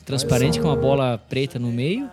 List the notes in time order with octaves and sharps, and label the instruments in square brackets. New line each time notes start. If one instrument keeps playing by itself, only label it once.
[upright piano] E1 [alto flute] A#4
[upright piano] D#2
E1